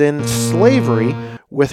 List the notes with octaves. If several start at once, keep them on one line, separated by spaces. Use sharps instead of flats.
A#2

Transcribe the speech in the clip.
in slavery with